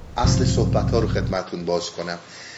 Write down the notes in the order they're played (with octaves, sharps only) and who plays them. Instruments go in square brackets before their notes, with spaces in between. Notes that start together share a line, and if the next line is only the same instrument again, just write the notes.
[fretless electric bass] B1 G#2 C3 F3